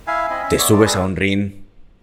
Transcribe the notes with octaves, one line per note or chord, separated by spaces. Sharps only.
E4 E5 F5 G#5
C4 E4 D#5 G#5
C#4 E5
B3 C#5 D5 E5
G#3 F4 D5 A5
G3 G#4 A4 B4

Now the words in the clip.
te subes a un ring,